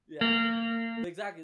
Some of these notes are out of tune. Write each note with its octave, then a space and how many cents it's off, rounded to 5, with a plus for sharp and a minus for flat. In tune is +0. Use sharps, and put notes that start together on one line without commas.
A#3 -30